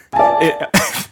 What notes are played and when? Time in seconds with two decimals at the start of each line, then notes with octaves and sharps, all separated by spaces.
0.13 G#5
0.16 A5
0.19 D5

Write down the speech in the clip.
it,